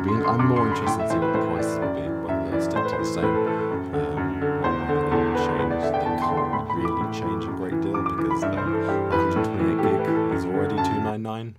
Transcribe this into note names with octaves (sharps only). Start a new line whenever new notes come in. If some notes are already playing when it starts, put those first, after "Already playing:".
Already playing: F#2
C6
D3
C6
F#2 D6
C6
D3
B5
A2 G5
E5
E3 C5
B4
A2 C5
E3 D5
F#2 D5
E3
F#2 E5
E3 D5
A2 C5
B4
C5
E3
A2 B4
A4
E3 A4
A4
F#2
D3
F#2
D3
E2 C5
D3
E2 A4
D3 B4
E2 B4
D5
D3 E5
G5
E2 A5
C6
D3
C6
A2 B5
B5
E3
D6
A2
E3
F#2
E3
F#2 D6
D6
E3 D6
B5
G2 E5
C5
E3
A4
G2 G4
E3 B4
A2 A4
E3
G4
A2 A4
B4
E3
A4
F#2
D3
F#2 A5